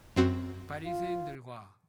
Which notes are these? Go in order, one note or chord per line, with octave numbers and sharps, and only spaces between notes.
F#2 C4 F#4
F4